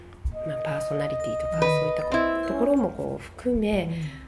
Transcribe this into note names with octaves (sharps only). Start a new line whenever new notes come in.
D#5
B4
C4 E4
C#4